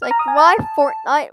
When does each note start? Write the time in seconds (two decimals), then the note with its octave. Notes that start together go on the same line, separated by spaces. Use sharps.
0.02 F6
0.11 A#5
0.19 D#6
0.28 G#5
0.36 A5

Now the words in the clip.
Like why Fortnite?